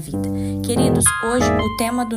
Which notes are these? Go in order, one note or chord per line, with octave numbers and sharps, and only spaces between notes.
G2
E2 G#2 B2 D#3
C6 D#6 F6 G#6
E2 G#2 A#3 G#4 D5 E5
C6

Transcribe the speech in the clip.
vida. Queridos, hoje o tema do